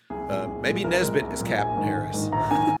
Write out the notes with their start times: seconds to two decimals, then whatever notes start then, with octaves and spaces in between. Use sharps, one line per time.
0.10 C2 G#4
0.29 A#2 G#3
0.47 C2
0.65 A#2 G#3
0.84 C2 A#4
1.03 A#2 G#3
1.21 C2
1.40 A#2 G#3
1.58 A#1 G#5
1.77 G#2 D#3
1.96 A#1
2.14 G#2 D#3
2.32 A#1 A#5
2.51 D#3 G#5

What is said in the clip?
Um, maybe Nesbitt is Captain Harris,